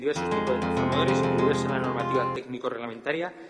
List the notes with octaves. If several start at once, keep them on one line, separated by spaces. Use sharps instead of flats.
F2
G#3
F2
F2
C3
G#3
F2
F2
G#3
G#3
F2
G#3
F4
C4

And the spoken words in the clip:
diversos tipos de transformadores y diversa la normativa técnico-reglamentaria